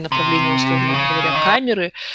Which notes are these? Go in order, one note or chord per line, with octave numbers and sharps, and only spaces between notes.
C3
C#3
D#3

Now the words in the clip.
направление, условно говоря, камеры,